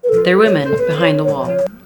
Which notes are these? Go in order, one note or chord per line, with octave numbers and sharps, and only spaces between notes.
B4
A4
C#5
A4
B4
C#5
C#5
C#5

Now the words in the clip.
They're women behind the wall.